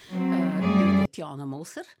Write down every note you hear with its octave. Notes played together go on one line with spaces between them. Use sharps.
F#3 C4
F#2 G3 A3 G#4 D5